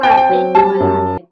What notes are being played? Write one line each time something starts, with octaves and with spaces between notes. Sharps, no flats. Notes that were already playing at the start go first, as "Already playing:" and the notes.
C4 G5
A5
G5
F#3
G3 A5
F#2